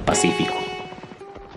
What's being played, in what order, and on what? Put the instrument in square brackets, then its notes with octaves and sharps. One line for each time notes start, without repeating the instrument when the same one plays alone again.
[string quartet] F#4 F#5 [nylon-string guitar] G#4